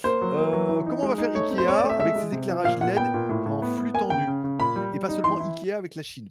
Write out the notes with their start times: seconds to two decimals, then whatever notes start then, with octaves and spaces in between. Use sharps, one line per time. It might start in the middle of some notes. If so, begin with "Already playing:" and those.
0.04 A#3 C5
0.22 F#3
0.38 A#3
0.53 F#3
0.69 E3
0.86 D#4
1.03 G#3
1.18 D#4
1.35 A3 C#5
1.50 C4
1.58 C5
1.68 C4 C#5
1.78 D5
1.84 A3
1.89 E5
2.00 G#3 E5
2.16 G#3
2.32 C3
2.49 F3
2.64 A#2 F5
2.81 A#2 F#5
2.97 B3 G5
3.14 A#2
3.29 A2
3.46 A2
3.62 B3
3.78 B3
3.94 A#3 G#5
4.10 C#3 G5
4.27 C#3
4.44 C#3
4.59 A#2 B5
4.76 G3
4.93 G3
5.09 D#4
5.24 E3 C6
5.40 E4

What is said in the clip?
Euh, comment on va faire Ikea avec ses éclairages LED en flux tendu? Et pas seulement Ikea avec la Chine.